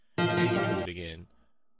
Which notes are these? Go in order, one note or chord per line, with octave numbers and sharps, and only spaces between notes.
F3
F3
G3